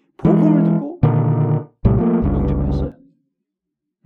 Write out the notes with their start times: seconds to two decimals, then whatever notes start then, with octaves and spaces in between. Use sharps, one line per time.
0.25 E3 G#3
1.03 A#2 D3 D#3
1.85 A#1 A2 C3 G3
1.98 F3 A3 A#3
2.22 G1 C#2 G2